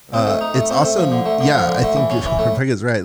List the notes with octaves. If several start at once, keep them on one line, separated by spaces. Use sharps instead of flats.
C4
A3
D#4
A3
C4
A3
F3
D3
A3
D3
F3
D3
A3
E3
C#4
E3
A3